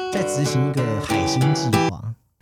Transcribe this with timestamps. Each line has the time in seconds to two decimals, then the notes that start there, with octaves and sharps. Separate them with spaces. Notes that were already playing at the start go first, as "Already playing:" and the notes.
Already playing: F#4
0.13 G2 D3
0.44 F#2 D3
0.77 F#2 D3
1.09 F#2 C#3 E3 G4
1.41 F#2 C#3 E3
1.73 E3 G4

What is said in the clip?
在执行一个海星计划，